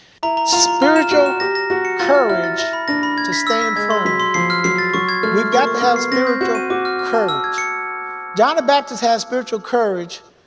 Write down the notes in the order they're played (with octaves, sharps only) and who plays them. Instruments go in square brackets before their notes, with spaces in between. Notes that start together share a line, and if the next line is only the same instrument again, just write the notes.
[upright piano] E4 [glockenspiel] A#5
[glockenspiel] A#5
[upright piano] F4 [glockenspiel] A#5
[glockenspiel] A#5
[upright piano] F4 [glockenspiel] F6
[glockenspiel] E7
[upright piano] F#4 [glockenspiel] F6
[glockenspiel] E7
[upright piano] G4 [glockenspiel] A#6
[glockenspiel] A#6
[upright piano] F#4 [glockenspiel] A#6
[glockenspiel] C#7
[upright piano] F4 [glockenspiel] A6
[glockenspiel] F6
[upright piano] E4 [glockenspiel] F6
[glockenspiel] A6
[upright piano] E4 [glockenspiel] A#6
[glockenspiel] B5
[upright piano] D4 [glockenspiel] A#6
[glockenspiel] B5
G#6
B6
E6
B6
[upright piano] G#3 [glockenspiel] G#6
[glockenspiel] C6
[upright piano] F#3 [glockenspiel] B6
[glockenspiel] C6
[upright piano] F3 [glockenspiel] C7
[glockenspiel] F6
[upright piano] F#3 [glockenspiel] C7
[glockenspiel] A6
[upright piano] F#3 [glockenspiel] C#6
[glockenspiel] G#6
[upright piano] A3 [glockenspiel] F6
[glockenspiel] F6
[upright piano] A#3 [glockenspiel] C#6
[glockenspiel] C#6
[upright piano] B3 [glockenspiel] F6
[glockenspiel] C7
[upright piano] C4 [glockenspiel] A#6
[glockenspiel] G6
[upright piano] F#4 [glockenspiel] G6
[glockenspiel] D#7
[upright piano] F#4 [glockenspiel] D6
[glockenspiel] F6
F6
A5
E6
G#6
C#7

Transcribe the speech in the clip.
Spiritual courage to stand firm. We've got to have spiritual courage. John the Baptist had spiritual courage